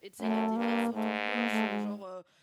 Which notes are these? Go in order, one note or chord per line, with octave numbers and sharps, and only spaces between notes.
F#2 A3
G2 A#3
G#2 A3
A#3
A3
G#3